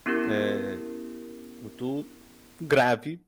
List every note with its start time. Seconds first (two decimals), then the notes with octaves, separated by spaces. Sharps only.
0.06 B3 C#4 E4 G4 A#4